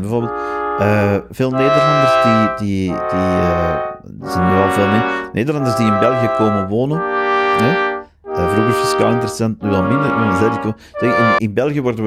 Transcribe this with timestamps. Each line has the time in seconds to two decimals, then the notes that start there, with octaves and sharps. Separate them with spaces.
0.16 D4 F4 G#4
1.51 E4 G4 C5 E5 G5
2.86 F#4 A4 C5 D#5 G5
4.21 G3 A#3 C#4 F#4
5.56 E4 G4 C5 E5
6.92 A#3 D4 G4
8.26 A#3 D#4 G4
9.62 G3 A#3 C#4
10.97 C4 F4 A#4 D5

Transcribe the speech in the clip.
Bijvoorbeeld, veel Nederlanders die, die, die zijn nu al veel meer, Nederlanders die in België komen wonen, ja, vroeger fiscaal interessant, nu al minder, maar zei ik, zeg, in, in België worden